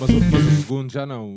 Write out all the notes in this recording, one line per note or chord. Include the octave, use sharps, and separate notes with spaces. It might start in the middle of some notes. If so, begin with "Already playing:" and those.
A1 A#3
F3
G2 D3 D#3
D#3